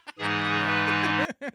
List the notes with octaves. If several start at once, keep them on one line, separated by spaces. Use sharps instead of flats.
G#2 E3 G#3 D#4 G#4
B4